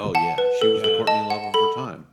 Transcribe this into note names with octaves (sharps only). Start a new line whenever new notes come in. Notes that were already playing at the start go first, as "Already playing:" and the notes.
F#5 A5
B4
A4
A4
D#5 A5
F#5
A4 B5